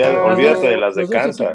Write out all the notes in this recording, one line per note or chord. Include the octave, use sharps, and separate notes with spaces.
F#3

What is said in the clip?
olvídate de las de Kansas.